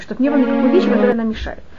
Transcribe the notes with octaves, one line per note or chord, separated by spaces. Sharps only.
A#3 C#4
G#3 B3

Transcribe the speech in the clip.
чтобы не было никакой вещи, которая нам мешает.